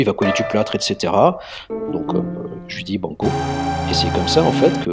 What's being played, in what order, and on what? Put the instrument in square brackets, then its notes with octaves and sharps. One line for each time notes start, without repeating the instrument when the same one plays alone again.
[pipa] D5 E5
[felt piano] A3
D3
F3
[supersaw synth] E2 C#3 G5